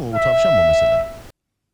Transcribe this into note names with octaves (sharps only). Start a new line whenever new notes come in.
E5